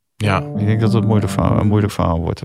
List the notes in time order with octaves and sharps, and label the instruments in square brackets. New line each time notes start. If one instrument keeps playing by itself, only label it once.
[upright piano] D3
G2
G3
G2
A2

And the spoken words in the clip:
Ja. Ik denk dat het moeilijk verhaal, een moeilijk verhaal wordt.